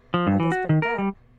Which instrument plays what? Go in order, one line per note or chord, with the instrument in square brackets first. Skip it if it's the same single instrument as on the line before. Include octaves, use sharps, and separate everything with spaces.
[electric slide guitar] F3
G2
E3
F#4
D#3
A#4
G3